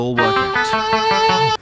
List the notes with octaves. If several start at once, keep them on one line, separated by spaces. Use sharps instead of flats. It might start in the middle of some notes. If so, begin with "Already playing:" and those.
D#4 G4
C4
B3 A4
A3
A3
G3
F#3